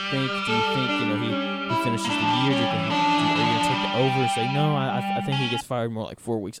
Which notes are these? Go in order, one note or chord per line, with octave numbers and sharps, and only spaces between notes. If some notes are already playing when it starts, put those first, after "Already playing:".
Already playing: G3
A4
D4
C#4
E4
A#3
A3 D4
F3
G3
G3 C#4
E3
F3 D4
E3
E3
F3
G3
C#4